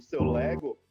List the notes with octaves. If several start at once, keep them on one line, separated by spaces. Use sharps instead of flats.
D#2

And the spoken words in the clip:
seu Lego